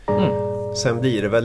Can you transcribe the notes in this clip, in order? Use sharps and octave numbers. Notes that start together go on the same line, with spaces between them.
G2 A#2 G#4 D5 A#5